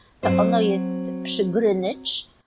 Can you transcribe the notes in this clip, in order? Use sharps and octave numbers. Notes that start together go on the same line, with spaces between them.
F#3 C4 F#4 C5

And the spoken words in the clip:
to ono jest przy Greenwich.